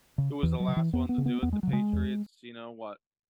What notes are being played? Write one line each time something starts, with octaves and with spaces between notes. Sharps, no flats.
C#3
E2 E3
F#3
C#3
E3
E2 B3
B3
C#3
B3
E2 B3
G#3
C#3 F#3
G#3
E2